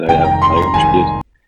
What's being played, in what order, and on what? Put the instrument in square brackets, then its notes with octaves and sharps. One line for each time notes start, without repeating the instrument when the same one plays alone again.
[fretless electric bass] F1 F2 D#3 G3 [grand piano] G5
[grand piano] A#5
C6
A#5
[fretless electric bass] F1 F2 D#3 G3 [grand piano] G#5